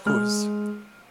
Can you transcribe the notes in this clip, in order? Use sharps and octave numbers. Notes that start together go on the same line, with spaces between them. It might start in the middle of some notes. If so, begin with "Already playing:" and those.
G#3 F6